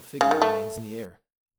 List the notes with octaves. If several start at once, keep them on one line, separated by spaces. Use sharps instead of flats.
C#3
D#3
A3